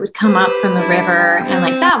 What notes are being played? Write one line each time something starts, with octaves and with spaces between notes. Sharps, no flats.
G4 B4 C5
G3 D4 E4
G5
C4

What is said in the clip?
would come up from the river and like that